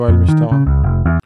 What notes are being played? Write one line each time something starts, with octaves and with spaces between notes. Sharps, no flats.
F2
D#3
C#3
C#2
F1
E2